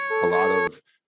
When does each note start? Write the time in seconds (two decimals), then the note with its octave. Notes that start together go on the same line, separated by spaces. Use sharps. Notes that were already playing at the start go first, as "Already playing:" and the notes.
Already playing: C#5
0.10 A4
0.32 A4 C#5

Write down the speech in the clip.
a lot of